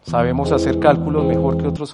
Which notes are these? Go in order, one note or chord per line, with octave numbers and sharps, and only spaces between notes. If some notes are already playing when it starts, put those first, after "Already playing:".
E2
E3 G#3 C4
E2
E3 G#3 C4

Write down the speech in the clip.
sabemos hacer cálculos mejor que otros